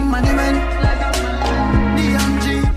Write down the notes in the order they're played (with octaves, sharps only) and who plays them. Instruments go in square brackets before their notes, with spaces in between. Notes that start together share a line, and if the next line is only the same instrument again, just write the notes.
[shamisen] C#4 E4 [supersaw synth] F4 D#5 F5
[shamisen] E4 [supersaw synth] F5
[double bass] A#1 G#3 [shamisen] C4 G#5 [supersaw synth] E4 A#4
[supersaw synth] G#4